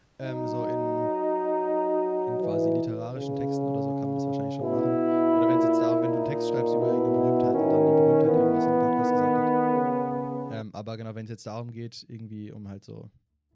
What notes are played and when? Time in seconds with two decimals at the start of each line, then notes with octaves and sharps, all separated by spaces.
0.22 F#3 D#4
2.42 E3
3.14 C#3
4.61 B2 E4
5.34 A#2
6.07 D#4
6.80 B2 E4
7.53 D#3 C#4
8.26 E3 B3
8.99 D#3
9.72 C#3